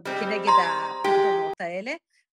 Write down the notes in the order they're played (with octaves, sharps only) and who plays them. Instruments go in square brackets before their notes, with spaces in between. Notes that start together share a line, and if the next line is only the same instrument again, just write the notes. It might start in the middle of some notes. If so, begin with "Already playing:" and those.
[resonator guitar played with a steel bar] G3 G#3 C4
[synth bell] A#5 C6
[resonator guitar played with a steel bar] G#3 G4